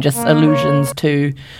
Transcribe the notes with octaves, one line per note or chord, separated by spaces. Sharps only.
A#3
C#5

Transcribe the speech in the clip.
just allusions to